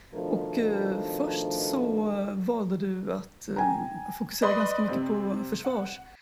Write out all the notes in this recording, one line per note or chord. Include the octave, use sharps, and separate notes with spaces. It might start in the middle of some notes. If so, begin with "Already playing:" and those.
B2 D#3 F3 A3 D4 A#4
G5 G#5 A#5
B4 D5 D#5 B5 C6
C3 C4
F#5